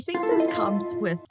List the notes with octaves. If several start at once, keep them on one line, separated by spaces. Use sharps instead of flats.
F4
A4
E4
D#5
F4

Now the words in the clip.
think this comes with